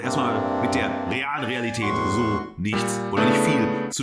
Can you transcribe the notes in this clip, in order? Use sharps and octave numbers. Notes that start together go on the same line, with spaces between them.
G2 C3 A#3 C4 D4
D5 G#5
E2 A2 F#4 C6 C#6
A#2 G3
C#3 A3 B3 D4 E4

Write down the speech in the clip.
erstmal mit der realen Realität so nichts oder nicht viel zu